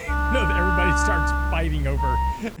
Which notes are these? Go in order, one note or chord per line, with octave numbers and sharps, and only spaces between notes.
C2 D4
A#5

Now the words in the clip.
know, everybody starts fighting over